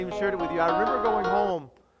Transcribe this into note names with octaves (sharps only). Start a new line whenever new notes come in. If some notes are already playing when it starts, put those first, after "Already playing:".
Already playing: B2
G#3
C#4 F4
D#4 F#4
F4 G#4
F#4 A#4
F#4 A#4